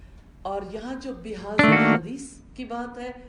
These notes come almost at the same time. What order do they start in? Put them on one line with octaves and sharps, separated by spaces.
D4 A3 D#3 F#4 A#3